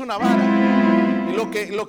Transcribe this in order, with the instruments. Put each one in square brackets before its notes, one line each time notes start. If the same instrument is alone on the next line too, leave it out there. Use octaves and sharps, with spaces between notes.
[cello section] F#3 G#3 B3 C4 E4 F4